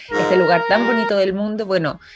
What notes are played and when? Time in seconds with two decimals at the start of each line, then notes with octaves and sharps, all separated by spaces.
0.11 G#2 F3 G#3 A#4
0.70 A#2 G3 A#3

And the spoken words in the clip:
este lugar tan bonito del mundo, bueno,